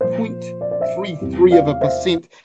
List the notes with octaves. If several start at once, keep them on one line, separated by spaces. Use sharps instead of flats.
A#2 F3 C5
D5
D5
C5 E5
E2 C3 G3
D5 F5
C5 E5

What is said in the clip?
0.33 of a percent